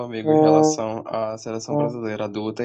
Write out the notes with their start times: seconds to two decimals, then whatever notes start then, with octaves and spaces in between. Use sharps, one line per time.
0.26 D#3
1.70 D3